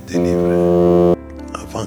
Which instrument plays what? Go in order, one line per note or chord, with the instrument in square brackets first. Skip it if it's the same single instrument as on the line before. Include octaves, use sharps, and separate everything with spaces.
[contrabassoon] F2